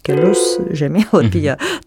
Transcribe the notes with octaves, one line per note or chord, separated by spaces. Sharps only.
F4 F#4 A4 B4 C5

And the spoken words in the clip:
kelius žemėlapyje mhm.